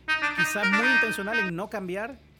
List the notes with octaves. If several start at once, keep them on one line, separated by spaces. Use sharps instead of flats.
D#4
D4
D#4
A#4
D4
D#4
D#4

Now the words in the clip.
quizás muy intencional en no cambiar,